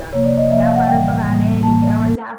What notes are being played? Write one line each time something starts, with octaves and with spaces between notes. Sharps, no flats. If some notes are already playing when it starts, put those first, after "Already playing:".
C3 F3 A#3 C#5
D5
D#5
C3 F3 A#3 E5
F5
F#5
A2 E3 G3 A#3 G5
A2 E3 G3 A#3
A2 E3 G3 A#3 A5
A#3